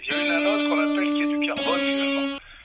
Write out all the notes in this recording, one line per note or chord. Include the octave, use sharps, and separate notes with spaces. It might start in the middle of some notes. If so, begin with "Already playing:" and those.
D4
C#4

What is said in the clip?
Il y a une anode qu'on appelle qui est du carbone finalement.